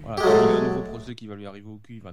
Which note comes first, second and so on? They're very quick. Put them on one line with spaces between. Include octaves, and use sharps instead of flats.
G4 G#3 F#3 A3